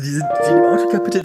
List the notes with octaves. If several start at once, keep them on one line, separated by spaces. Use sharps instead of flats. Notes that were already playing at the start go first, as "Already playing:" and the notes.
F5
D5
A#4
F4